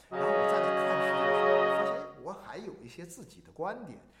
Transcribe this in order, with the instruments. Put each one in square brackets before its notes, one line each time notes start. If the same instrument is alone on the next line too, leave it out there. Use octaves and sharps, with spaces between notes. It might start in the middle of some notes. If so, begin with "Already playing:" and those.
[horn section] C#3 F#3 D#5